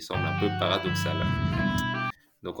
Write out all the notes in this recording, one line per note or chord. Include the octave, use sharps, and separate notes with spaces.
G2 D3 F3 G4
F#4
E4
G2 D3 F3 E4
F4
B2 G3 B3 D4 E4
G4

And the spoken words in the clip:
semble un peu paradoxal. Donc